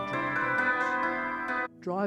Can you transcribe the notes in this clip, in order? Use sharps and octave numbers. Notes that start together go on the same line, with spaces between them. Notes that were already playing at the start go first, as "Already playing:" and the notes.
Already playing: G3 D4 D5 E5
E4 C5
B4
B3 B4
C5
E4
B3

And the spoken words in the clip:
dry bones. Dry